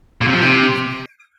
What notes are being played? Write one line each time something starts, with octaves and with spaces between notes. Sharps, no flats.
A#2
C3
F3
C3